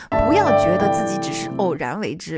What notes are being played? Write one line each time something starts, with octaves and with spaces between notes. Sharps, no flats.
G2 D3 A3 D4 E5 A5
D5 G5
C3 E3 A3 D5 G5
C3 A3 C4